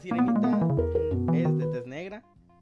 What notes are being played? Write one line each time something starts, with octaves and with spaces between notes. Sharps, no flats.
A#2 A#3
B3
A#2 A#3
G#3
A#3 B3
G#3
E3 E4
C#3
E2 A#4
A#4
F#2 B2
E3 B3
D#3 F#4
B4